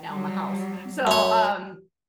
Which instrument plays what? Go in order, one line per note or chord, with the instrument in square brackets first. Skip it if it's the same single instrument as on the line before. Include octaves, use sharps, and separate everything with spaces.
[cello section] F#3 G3
[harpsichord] F#2 C#5 [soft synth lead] E5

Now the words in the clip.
now in my house. So um,